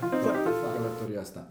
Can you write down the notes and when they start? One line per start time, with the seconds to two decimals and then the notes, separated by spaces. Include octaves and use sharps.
0.02 F4
0.12 C4 D#4
0.24 C4 D#4
0.34 D#4 G4
0.46 F4 A4